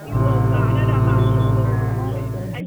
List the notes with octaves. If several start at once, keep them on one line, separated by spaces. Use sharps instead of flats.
A1 C3